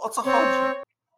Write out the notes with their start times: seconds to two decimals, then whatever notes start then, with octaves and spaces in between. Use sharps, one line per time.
0.24 C4 C#5